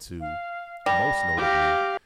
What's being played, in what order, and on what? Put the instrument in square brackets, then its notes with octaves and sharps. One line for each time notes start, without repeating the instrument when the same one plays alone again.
[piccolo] F5
[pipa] G3 [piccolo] A#6
[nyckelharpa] G4 F5